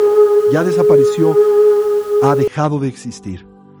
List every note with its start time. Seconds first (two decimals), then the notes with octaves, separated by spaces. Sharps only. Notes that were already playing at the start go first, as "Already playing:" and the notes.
Already playing: G#4
0.39 G#4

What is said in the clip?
Ya desapareció, ha dejado de existir.